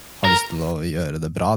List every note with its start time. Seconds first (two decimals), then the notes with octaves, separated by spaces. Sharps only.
0.24 A#4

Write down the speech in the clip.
har lyst til å gjøre det bra.